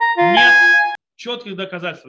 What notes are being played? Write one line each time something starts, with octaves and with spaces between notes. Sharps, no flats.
A#5
F4
G#5